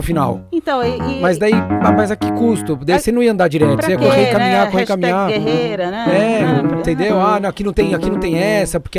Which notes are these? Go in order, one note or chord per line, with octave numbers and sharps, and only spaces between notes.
F#2
E2
E2
F#2
G#2
F#2
G#2
G#2
A2
B2
D#3
D#3
E3
E3
D#3
C#3
E3
F#3
E3
E3
F#3
F#3
E3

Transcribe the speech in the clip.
final. Então, e, e Mas daí, mas a que custo? Daí É- você não ia andar direto, pra você ia quê, correr e caminhar, né? correr e caminhar. guerreira, né? É, pra- entendeu? Ah, não, aqui não tem, aqui não tem essa, porque